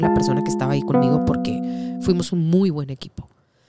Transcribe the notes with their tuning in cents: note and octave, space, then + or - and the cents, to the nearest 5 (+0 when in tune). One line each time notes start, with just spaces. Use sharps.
G#3 +0 F4 +0 A5 +10
F#3 +0 B3 +10 F5 +0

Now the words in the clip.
la persona que estaba ahí conmigo porque fuimos un muy buen equipo.